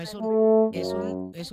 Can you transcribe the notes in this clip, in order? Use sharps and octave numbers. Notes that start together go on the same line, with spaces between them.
A3
F#2